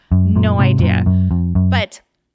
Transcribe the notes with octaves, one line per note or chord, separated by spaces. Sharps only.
F#2
F#2 A#2
G#2 C3
G#2
F#2 A#2
F#2
F2
F#2